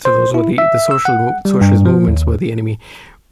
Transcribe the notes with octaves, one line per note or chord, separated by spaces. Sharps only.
C5
E4
E5
E6
F#5
G3
G2
F3
D#2